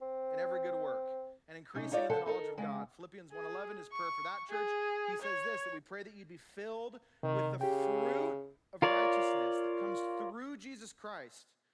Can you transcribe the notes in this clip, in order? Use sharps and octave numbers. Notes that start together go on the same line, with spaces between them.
C4
C3 C#4 D#4
D#4 F4 C#5 D5 E5
C#3 A4 B4 C5 F#5 A5
D#4 A4 A#4
C#3 G#3
G#4
C#6
G#4
C#5
C3 D#3
C#3 G4 G5
F4 A#4 C#5 D5